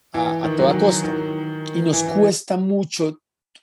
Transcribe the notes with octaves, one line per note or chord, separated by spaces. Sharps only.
E3
D#3
F#3
D#3
E3
E3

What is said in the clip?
A, toda costa y nos cuesta mucho